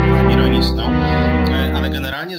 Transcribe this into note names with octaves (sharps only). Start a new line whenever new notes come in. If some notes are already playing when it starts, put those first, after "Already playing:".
Already playing: C2 C3 E3 G3
D#2 D#3 F#3 B3